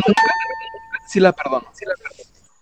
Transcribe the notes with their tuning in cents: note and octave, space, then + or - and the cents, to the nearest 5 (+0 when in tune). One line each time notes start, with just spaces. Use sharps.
A5 +35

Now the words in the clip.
nunca, sí la perdono. sí,